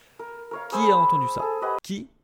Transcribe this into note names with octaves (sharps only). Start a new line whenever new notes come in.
A#4
A#4 C#5 F5
G#4 C5 B5 E6
G#4 A4
G4 B4 D#5 F#5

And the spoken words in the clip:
Qui a entendu ça? Qui?